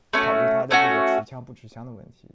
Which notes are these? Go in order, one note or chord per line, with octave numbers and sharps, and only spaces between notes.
A3 C#4 F#4
A3 C#4 F#4